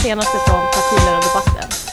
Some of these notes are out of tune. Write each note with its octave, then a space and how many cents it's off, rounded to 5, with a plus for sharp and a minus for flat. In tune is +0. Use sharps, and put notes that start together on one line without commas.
C5 +0 G5 +35